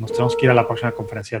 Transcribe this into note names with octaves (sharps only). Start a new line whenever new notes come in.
A4 A#4